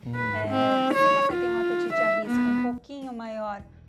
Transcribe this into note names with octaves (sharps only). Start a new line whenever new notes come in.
B4
C4
C#5
F4
E5
B3